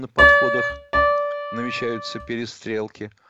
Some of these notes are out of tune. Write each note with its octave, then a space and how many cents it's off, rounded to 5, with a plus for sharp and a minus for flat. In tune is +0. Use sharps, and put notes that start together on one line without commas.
D5 -45
D5 -20